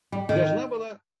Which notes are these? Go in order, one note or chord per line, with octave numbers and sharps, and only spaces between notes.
G3
D#3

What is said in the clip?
и должна была